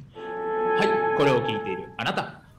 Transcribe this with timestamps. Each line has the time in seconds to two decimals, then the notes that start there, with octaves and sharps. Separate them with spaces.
0.18 A4 G#5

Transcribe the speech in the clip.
はい、これを聞いているあなた。